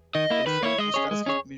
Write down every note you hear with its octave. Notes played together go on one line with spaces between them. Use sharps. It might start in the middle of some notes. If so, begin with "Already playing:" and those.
D#3 D#5
A#3 E4
D#3 B4
A#3 E4 C#5
G#3 D#5
C#4 G#4 C#5
G#3
C#4 G#4 C#5